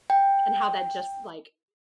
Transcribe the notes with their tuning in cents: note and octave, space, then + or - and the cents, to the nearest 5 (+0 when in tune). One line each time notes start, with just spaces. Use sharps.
G5 +10